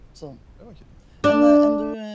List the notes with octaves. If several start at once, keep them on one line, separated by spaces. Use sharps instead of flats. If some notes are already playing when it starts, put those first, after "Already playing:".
D4